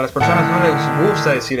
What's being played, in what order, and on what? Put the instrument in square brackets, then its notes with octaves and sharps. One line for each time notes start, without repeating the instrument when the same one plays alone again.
[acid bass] A2 [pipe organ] D3 D#3 [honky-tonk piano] F#5 A5 C#7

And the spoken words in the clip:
las personas no les gusta decir